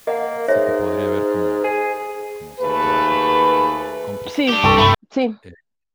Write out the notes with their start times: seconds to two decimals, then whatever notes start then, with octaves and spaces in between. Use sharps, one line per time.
0.07 A#3 D#5 F#5
0.48 G#2 C#5 E5
1.64 G#4
2.60 D#2 A3 G#4 B4
4.49 D4 G4
4.63 C2 G2 A4 G5 C6 C#6
4.78 A3 B5 D#6